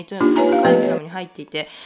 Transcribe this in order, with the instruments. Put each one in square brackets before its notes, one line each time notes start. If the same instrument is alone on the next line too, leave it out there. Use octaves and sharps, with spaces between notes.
[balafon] A#3 D4 D#4 F4 G4
B4 C#5 E5 G#5 A#5
G4 F5
F3 A3 B3 G4 B4
C#5